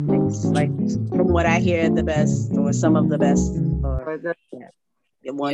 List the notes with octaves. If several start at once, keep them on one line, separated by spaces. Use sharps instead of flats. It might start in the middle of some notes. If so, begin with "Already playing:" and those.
Already playing: D3
G3 C4 D#4 G4
G#2
E3 A3 C#4 F#4
C#3
F3 G#3 B3
A2
F3 A3 C#4 F#4
E2
B2 F#3 A3
G2
E3 A3 D4 F4
D#2
C#3 F3 G#3 C#4
A2
F#3 A3 C#4
B2
F#3 A#3 D#4
D#3
F#3 B3 D#4 G#4
C#2
C#3 E3
C2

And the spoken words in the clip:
makes like from what I hear the best or some of the best or the, yeah, one